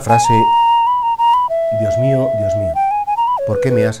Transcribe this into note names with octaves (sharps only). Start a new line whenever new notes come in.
G#5
A#5
B5
A#5
A#5
B5
E5
G5
G#5
G#5
A#5
B5
C#5
B4
B4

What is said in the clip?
frase, Dios mío, Dios mío, ¿por qué me has